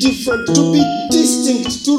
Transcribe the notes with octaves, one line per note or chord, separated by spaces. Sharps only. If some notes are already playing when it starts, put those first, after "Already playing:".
D#7
F6
E3
F5
B3
F#7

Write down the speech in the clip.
different, to be distinct, to